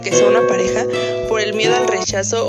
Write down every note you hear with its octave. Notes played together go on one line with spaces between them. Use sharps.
B2 C5 C#5 C#6
E5 D6
A3 F#4 A#5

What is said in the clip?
que sea una pareja, por el miedo al rechazo